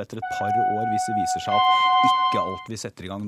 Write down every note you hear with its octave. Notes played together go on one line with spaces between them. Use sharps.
F#5
C6